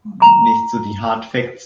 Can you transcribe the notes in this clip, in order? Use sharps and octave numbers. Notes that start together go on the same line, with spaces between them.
A#5 D6